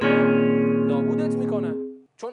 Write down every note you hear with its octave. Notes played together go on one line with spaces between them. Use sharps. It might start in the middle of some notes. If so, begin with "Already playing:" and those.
A#2 D#3 C4 C#4 G#4